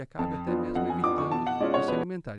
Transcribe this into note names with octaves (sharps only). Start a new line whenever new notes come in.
F2 A5
F3 B3 D4 F4
F2 F#5
G#5
F3 B3 D4 F4 D6
C#6
B2 A5
F#5
G#3 C#4 F4 D5
C#5
B2 B4